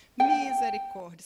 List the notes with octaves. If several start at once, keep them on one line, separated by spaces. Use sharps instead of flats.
G5